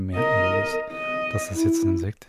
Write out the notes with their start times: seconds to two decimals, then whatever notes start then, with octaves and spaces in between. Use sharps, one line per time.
0.15 A#4 D#5
0.93 D#5
1.54 E4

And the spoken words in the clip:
merken würdest, dass das jetzt ein Insekt